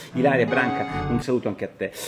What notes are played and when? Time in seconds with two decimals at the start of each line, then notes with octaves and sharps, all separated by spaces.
0.11 B2 E3
0.48 C#3 C#4 G#4 F#5
0.87 F#1 D3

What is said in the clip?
Ilaria Branca, un saluto anche a te.